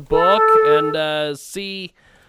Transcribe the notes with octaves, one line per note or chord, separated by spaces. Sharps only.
A4